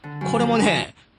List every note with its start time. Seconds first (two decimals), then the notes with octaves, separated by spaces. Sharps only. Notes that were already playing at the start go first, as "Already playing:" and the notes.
0.04 D3
0.21 F#2
0.40 F3
0.57 F#2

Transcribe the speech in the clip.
これもね、